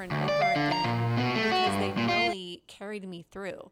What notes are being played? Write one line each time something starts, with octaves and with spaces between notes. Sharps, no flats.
D2
D5
F5
D3
A#5
A#2
B2
A3
F#4
G2
A#2
F4